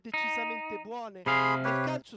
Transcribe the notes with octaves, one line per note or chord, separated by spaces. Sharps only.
D#4
C3 G#4 F5 B5 C6
G4 B4 C#5